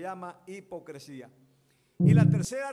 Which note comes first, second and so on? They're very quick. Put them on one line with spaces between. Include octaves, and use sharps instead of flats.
F3 D3 A#2